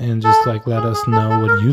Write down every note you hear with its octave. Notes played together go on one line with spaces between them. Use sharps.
A4
G#4
G#4
A4
A4
A#4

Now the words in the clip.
and just like let us know what you